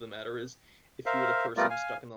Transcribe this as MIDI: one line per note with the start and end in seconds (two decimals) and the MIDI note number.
1.06 1.46 70
1.06 1.46 72
1.06 1.46 76
1.06 1.46 77
1.57 1.67 55
1.57 1.67 57
1.57 1.67 59
1.57 1.67 65
1.57 1.67 70
1.57 1.67 74
1.70 1.97 77
1.70 1.97 80